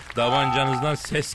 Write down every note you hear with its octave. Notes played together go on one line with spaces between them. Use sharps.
F#5 G5 A5 D#6 E6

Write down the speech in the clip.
Davancanızdan ses